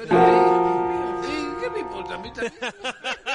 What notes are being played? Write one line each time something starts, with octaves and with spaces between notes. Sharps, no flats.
F3 F#4 A#4